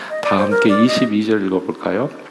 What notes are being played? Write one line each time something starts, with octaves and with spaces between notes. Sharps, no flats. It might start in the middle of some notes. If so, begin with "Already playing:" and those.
D#5
D5
C5
A#4
D5
D#5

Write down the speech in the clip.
다 함께 22절 읽어볼까요?